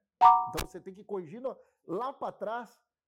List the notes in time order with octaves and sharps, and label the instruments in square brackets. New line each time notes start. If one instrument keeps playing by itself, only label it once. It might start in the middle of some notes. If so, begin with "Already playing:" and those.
[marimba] F#5 A#5 B5 D6